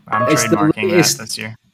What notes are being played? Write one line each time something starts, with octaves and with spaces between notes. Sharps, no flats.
C#5
D#5
E5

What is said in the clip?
I'm It's trademarking latest- that this year.